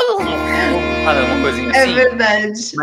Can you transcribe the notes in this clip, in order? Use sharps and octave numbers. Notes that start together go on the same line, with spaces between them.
D#2 F4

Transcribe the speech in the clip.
Sabe, uma coisinha é assim. É verdade.